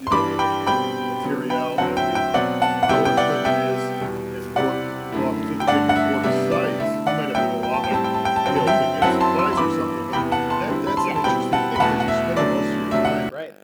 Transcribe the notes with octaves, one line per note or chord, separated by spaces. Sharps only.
C6
G2 E3 G3 D4 B5 D6
G5 B5
B2 G3 C4 G5 B5
D3 F#3 B3
G5 B5
E2 D3 F#3 C4 F#5 A5
E5 G5
E5 G5
B2 F#3 C4 D5 F#5
F#5 A5
F#5
C3 G3 B3 E4 E5 G5
G5
D5 F#5
C3 G3 B3 E5 G5
E2 B2 G3
C3 G3 C4 E4 D5 F#5
F#2 D3 A3 E4
G5
G2 D3 A3 D4 D5 F#5
F#5
E5
C3 G3 B3 D4 E5
D5
D3 A3 E4 E5
D5 F#5
A2 F#3 B3 E5 G5
G5
A5
G5
A2 G3 C4 E4 A5
G5
A5
G5
A5
G2 D3 F#3 C4 G5
A5
E5 G5
F#2 F#3 C4 E4 F#5 A5
A5 C6
C6 E6
C6
G2 E3 B3 E4 B5 D6
E2 C3 E3 B3 G5 B5
F#5 A5
A5 C6
D3 G3 C4 E4
B5
A5 C6
A5
B2 G3 C4 E4 G5 B5
F#5 A5
B5
E2 B2 A3 F#5 A5
F#5
E5
E2 D3 F#3 A3 D4 D5
E2 C3 F#3 A3 D4 E5
F#5